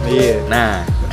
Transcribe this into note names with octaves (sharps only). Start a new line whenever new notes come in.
C#5
E4
G#4
D5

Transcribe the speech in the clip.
Iya. Nah,